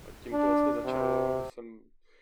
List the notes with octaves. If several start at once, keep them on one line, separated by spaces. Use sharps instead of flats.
D4
C3